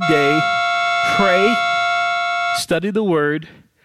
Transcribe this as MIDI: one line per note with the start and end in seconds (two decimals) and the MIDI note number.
0.01 2.55 77
0.01 2.55 85
0.01 2.55 88